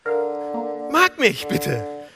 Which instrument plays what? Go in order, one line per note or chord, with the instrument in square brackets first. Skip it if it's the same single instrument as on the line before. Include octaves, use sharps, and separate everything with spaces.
[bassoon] D3 [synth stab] A#4 F5
[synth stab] A#3
[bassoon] D3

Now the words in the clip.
Mag mich bitte.